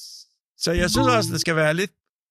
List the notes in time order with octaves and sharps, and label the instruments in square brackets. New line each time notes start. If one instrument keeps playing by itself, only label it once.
[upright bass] G#3
[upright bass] A#2 [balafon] E4 A5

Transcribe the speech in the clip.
så jeg synes også, at der skal være lidt